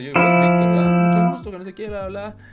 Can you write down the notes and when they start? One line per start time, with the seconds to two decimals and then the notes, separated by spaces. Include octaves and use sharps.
0.16 F3 E4